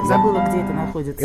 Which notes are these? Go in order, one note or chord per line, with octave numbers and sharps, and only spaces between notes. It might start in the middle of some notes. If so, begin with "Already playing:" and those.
Already playing: B2 G3 B5
E2 A5
G3 F5
C2